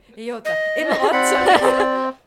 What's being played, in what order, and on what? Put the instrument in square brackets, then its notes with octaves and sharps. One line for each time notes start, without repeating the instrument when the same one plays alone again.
[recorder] D#5
[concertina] C4 F#5 B5 [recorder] D5
[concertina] C4